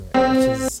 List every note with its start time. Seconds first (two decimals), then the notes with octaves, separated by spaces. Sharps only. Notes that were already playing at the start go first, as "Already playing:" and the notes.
0.14 C4